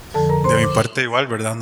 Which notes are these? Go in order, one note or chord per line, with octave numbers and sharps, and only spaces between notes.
F2 D3 F3 A4 A5
A#4 A#5
C5 C6
D6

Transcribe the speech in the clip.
De mi parte igual, ¿verdad?